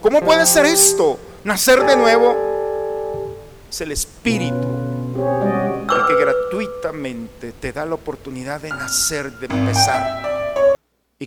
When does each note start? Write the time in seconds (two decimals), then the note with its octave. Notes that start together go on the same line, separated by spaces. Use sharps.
0.22 F3 G4
1.78 G4 A4 D5 G#5
4.27 B2 C#4 F4 B4
4.62 D3
5.14 C4 G4 G#4 C#5
5.40 G3 G#3 C#4 F#4 D5 D#5
5.89 B4 D6 E6
8.71 F6
9.50 G#1
9.76 G5
9.94 E5
10.24 D5
10.56 C#5